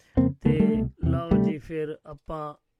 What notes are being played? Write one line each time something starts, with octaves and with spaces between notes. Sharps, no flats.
F2 C#3 A#3 C4
D2 C#3 A3 B3
G3 A3
C2 B2
E2 C3
D2 C3 G3 A3